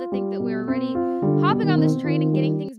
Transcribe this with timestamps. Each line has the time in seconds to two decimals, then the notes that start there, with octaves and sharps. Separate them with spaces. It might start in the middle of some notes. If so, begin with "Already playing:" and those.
Already playing: F4
0.12 G3
0.40 B2
0.68 C4
0.95 F4
1.22 D3 G3
1.49 B2
1.63 D#3
1.77 C4
2.04 D#3 F4
2.33 G3